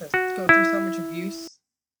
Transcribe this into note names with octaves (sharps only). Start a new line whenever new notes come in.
F#4
E4